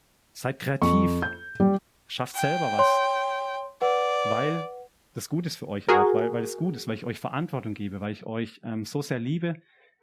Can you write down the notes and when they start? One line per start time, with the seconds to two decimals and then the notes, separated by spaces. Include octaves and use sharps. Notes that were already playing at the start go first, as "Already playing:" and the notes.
0.82 F2 C#6
1.22 G6
1.60 G3
2.35 G5
2.79 C#5 C6
3.82 B4 D5 F#5
5.88 F#4 G#4 A#4